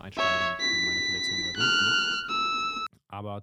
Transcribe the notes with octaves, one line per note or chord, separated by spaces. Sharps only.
C#5 E5
B6
F6 F#6
E6